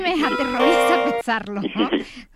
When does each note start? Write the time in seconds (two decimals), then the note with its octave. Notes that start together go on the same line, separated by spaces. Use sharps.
0.23 B4 E6 F6
0.59 C4 A#4 D5 F5 C#6 D6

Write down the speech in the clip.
me aterroriza pensarlo.